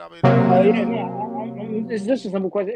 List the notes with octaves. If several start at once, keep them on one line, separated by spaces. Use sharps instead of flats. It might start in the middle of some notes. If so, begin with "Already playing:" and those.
C3 F#3 A#3